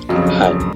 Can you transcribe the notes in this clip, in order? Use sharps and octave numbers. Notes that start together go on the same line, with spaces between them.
F2 C#3 F#3